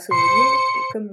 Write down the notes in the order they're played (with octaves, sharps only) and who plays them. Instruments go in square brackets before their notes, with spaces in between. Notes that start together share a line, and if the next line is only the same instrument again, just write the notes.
[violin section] C5 C#7 [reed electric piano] C6